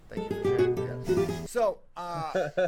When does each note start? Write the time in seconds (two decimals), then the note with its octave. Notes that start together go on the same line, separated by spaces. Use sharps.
0.17 G#3 A4
0.31 G#4
0.44 B2 G4
0.58 F#4 G#4
0.77 B2 G4 A4
1.06 E2 F#4
1.17 F4 G4
1.29 G#4